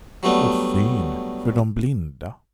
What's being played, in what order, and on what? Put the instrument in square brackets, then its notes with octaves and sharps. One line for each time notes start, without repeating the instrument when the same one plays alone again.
[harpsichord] F#3 G3 A3 B3 D4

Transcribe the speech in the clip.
och syn för de blinda,